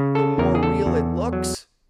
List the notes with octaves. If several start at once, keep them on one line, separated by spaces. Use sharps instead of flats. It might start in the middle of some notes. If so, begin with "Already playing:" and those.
Already playing: C#3
A4
E2 A#4
G#4
A4
E2
F#3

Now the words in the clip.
the more real it looks,